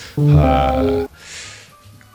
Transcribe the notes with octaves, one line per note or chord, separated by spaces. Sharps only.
D3
C4
G#4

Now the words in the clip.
は